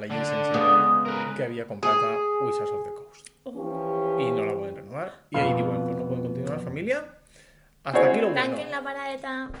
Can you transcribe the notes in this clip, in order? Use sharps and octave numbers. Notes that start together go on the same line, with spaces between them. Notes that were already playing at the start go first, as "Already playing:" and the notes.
D3 D4
C#3 G#3 B3
A#4 B4
G#4
E3 F3 C#4 G4
F2 B2 B3 F4 F5 B5
C4 E4 F#4 G#4 C#5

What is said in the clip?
la llicència que havia comprat a Wizards of the Coast. Oh. I no la poden renovar. I ahí diuen, pues no poden continuar, familia. Hasta aquí lo bueno. Tanquen la paradeta.